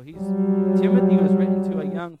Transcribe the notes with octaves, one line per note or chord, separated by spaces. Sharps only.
F#3 G3